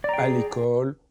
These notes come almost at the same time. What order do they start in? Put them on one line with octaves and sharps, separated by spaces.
D5 A#5 G5 G#4